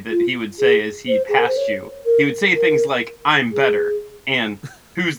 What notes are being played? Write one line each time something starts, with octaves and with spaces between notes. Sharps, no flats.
F4
G#4
C5
G#4
A#4
C5
C#5
A#4
A#4
G#4